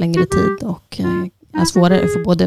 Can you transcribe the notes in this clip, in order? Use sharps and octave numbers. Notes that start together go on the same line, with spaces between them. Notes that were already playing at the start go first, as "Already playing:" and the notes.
F#4
G4
F4
D#4
E4
F#4
G#4